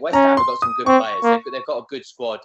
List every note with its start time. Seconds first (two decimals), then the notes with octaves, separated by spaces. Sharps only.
0.13 C#4 A#5
0.37 C6
0.62 D#6
0.86 C4 C#6
1.23 A#3